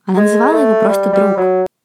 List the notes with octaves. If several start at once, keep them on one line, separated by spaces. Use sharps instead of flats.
G#3
A3
G3
G3
F#3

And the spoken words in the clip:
Она называла его просто друг.